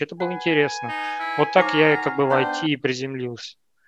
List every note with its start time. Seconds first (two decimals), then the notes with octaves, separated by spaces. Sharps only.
0.20 B4 F#5 G#5
0.88 D#4
1.20 E4
1.57 D#4 C5 C#5 F5 A#5 D6
1.92 F#5
2.30 B3 D4 C5 G5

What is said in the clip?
Это было интересно. Вот так я как бы в IT и приземлился.